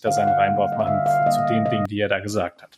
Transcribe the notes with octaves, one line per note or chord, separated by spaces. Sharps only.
D3 F5
F#5
F5
G3 A#3
D#5
E5
D3 F5
F5
G3 A#3 D#5
B2 D#5